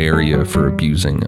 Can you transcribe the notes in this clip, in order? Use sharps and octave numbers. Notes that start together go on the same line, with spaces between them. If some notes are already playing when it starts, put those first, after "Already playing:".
Already playing: F#2
A3
F#3
E2 G3
F#2